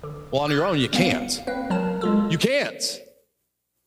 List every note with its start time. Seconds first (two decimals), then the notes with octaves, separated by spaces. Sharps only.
0.03 D3
0.48 D6 F6 F#6 A6 D#7
0.93 G3 B3 F5 C#7
1.47 A#3 C4 B4
1.70 F#3 A#4 A5 E7
2.01 G#3 F4 A4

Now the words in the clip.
Well, on your own, you can't. You can't.